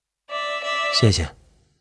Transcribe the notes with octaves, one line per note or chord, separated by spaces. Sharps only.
D5 E5
D5 E5